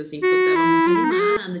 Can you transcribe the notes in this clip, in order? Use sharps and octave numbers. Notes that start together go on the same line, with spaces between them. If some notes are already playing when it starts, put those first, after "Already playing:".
F#4
E4
F4
E4
D#4
F#4
G#4